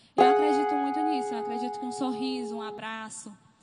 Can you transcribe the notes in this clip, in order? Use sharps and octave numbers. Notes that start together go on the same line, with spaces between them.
G#4 F#5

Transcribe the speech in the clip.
Eu acredito muito nisso. Eu acredito que um sorriso, um abraço,